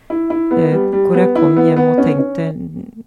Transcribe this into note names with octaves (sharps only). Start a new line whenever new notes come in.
E4
E4
B3
G3
G3
B3
E4
B3
B3
C#4
C#4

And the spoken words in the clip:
Uh, hvor jeg kom hjem og tenkte